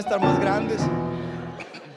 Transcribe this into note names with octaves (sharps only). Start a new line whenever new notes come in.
F#5
F2 A#2 D3 C#4 A5
A#1 E2 B2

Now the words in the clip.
estar más grandes.